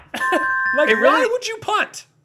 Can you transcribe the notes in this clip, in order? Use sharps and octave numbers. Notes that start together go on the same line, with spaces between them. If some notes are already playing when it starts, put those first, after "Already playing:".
C6 G6 A6
G6
A6
A#6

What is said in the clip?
not? like, It really- why would you punt?